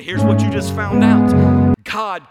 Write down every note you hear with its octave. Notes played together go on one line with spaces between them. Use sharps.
G#2 A3 C#4
F#2 C#3
G#2 G#3 B3
F#2 C#3